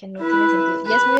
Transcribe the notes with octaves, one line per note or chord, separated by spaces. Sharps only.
E4 B4
B4